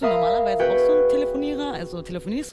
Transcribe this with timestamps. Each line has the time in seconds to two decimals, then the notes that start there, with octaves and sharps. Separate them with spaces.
0.02 A#4 E5 F5 B5 D#6
0.59 B3 F#4 G#4 B4 G5